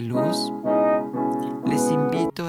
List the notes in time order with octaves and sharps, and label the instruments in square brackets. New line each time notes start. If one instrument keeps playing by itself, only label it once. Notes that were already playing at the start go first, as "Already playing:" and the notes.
[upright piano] B2 G#3 C#4 E4 [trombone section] D#4
[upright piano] B2 G#3 C#4 E4 [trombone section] D#4
[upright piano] B2 G#3 C#4 E4
[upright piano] B2 G#3 C#4 E4 [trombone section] B3
[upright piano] E3 A3 C#4 E4